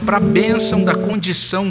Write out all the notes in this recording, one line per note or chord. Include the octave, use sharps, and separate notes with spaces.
A3
G3
A3
G3
F#3